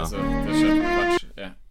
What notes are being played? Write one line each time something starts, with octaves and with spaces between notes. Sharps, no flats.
D#3 G3 A#3 C#4
D#4
F4